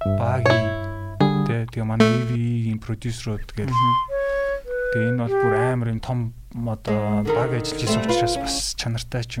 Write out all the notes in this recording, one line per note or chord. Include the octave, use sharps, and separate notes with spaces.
G2 E5
E4 C#5
D3 G3 G#4
A3
C6
C#5
B4
G4
G#3
D3 D#3 A#4
G3 A3 C4
F4 B4
C#4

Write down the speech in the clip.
баги тий тэгээ манай AVE-ийн продюсерууд гэж Тэгээ энэ бол бүр амар юм том одоо баг ажиллаж исэн учраас бас чанартай ч